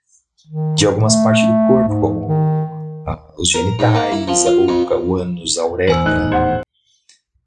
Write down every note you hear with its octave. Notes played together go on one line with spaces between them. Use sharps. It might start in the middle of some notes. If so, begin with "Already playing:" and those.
D#3
A3
G#2
D#3
A#4
G#2
A#3
E4
F3
F4
F2
E2 C5 G#5 E6
D#1 E2 A2 D#4 F#6
G4 C5 F#5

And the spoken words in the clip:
de algumas partes do corpo, como os genitais, a boca, o ânus, a uretra,